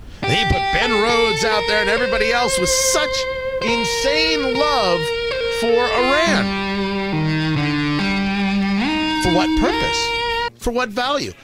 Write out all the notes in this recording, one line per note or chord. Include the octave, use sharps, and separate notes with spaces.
G4
G4
A4
A4
A#4
C5
C5
A#4
A#4
C5
A#4
A4
F4
G3
D#3
D3
G3
D#4
A#4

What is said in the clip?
And he put Ben Rhodes out there and everybody else with such insane love for Iran. For what purpose? For what value?